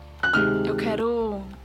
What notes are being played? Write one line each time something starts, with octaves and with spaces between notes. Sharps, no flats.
F#6
C3 D#3 G#3 F6